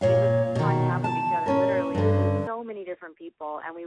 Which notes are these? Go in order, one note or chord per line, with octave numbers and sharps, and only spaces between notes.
A#2 C#5 F5
B2 D#3
A5
A#2 C#4 A#4
G2 D3